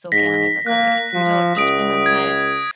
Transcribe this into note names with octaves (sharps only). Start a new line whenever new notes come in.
G#2 A#6 B6
A#3 F#6
F3
C#2 D#6 D7
G#6